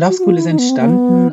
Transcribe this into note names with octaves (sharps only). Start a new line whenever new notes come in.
F#4
F#4
F4
E4
D#4
B3
C4
A#3
B3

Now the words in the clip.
Love School ist entstanden